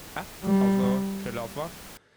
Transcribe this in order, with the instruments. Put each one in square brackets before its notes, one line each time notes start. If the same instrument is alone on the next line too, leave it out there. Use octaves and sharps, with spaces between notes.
[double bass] G3